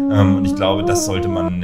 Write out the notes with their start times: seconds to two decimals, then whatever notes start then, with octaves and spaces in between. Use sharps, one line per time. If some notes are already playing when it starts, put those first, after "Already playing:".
Already playing: C#4
0.53 D4
0.68 D#4
0.83 F4
0.98 D#4
1.14 F4
1.29 E4